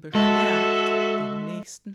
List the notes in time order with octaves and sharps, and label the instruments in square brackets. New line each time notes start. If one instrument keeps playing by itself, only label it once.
[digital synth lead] G#3 [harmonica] F#4 E5 [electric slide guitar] A4